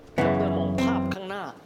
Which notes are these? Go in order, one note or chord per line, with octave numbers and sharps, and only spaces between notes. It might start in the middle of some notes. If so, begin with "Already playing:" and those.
F#2 C#3 E3 B3
C4